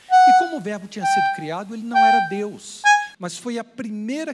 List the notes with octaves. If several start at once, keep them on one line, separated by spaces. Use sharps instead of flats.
F#5
G5
G5
G#5